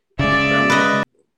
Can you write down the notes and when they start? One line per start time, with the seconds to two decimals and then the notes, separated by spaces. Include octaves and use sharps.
0.19 C#3 G#3 D5 E5
0.70 B4 D#5